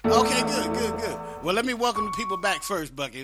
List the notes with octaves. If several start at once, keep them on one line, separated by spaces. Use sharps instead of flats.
E2 A3 A#3
C#6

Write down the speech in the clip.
Okay, I good, remember. good, good. Well, let me welcome the people back first, Bucky.